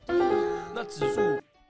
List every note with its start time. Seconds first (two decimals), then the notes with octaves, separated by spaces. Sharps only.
0.09 F4
0.20 G4
0.30 G#4
1.01 G#4
1.18 G#4